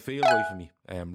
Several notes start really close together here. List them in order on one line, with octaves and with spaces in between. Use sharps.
F#5 E5 G#5 F#6